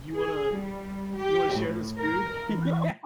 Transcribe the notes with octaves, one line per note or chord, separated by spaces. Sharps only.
G#4
G3
G4
A2
A#4
E3